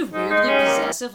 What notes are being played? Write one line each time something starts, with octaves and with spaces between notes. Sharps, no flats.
G#2 D#4
G#3 D#4
G3 C#4
A#3